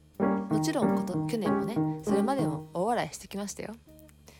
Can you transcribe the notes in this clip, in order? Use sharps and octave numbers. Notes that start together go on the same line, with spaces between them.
G3 A#3 C#4
D#3
G3 A#3 C#4
D#3
G#3 C#4 G4
D#3
G#3 C#4 G4
D#3